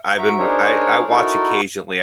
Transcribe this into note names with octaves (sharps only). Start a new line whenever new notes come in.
F#4 E5 A#5
D4 D#4 G#4 A#4 C5 C#5
D#4 E4 F#4 A4 A#4